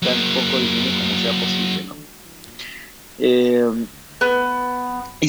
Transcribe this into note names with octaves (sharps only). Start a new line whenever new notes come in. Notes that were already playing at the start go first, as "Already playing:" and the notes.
F#3 A#3
B3